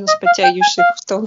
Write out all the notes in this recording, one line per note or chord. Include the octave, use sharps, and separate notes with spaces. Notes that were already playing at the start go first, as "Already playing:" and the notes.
D#5
F5
G5
G#5
F5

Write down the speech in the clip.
нас подтягивающее в том,